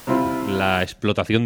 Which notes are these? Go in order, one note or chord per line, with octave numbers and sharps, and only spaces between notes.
C3 G3 C4 E4 F4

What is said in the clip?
la explotación